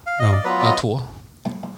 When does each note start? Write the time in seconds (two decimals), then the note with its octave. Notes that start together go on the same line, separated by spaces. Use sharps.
0.06 F5
0.19 D#5
0.32 D5
0.44 F#3 B3 F4 B4
0.59 D5
0.65 D#5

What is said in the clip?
Já, eða tvo.